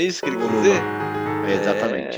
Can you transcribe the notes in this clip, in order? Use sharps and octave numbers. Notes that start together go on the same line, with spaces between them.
F#3 B4
G#4
G#2
G#4
G#2 F#4
D#3 G#4
G#4
G#2 A4
G#2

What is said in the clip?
isso que ele O quis Lula. dizer? É, exatamente.